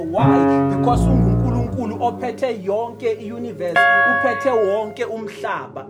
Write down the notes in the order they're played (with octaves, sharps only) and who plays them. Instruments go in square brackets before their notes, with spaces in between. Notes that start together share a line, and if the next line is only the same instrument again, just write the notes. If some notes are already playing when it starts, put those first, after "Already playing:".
[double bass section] C#3
A#1
G2
[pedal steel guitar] C#5 [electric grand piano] F5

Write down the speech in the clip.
Why? Because unguNkulunkulu ophethe yonke iuniverse uphethe wonke umhlaba.